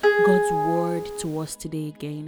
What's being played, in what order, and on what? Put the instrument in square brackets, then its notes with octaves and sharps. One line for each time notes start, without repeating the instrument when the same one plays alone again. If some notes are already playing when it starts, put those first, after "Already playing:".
[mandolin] G#4